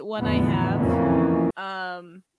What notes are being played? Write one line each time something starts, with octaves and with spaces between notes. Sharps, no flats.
F1 E2 A2 D3 B3
F2 E3 A#3 C#4